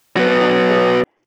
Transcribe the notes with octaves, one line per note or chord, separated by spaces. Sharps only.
F#3 B3